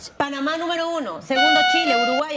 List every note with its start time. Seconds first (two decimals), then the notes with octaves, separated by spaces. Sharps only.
1.36 F#5
1.86 F5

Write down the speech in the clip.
ser. Panamá número uno, segundo Chile, Uruguay,